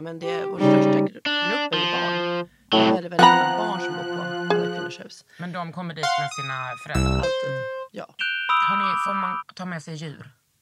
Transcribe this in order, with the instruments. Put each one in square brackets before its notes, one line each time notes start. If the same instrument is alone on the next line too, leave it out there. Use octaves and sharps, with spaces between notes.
[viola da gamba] G4
C#3 G3 D#4
[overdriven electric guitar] D4
F3
[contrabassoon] A2 [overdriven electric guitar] C3 F#3
[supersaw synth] F3 F#6 [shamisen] B3 C4 B5 [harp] F#5 A#5
[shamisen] G#4
[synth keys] F5 F#5 C6
D#6
C2 E6
C5
[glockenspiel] F#6 G6 D7 E7 F7 G7
B5 D#6 E6 D7 F7
D6